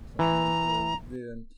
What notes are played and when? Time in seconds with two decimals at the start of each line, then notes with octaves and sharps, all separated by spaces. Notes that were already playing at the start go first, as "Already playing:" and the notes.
0.19 E3 A#5